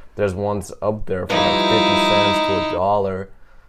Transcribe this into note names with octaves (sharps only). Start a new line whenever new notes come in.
E3 F3 G3 D#4 E4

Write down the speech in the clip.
there's ones up there for like 50 cents to a dollar.